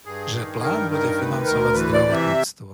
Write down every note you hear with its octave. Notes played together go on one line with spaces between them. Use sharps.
G2 G#4
D#3
G2 A#4
D#3 A#4
D2 B4
D2 A#4
E3 B4
D5
C3
E5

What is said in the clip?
že plán bude financovať zdravotníctvo.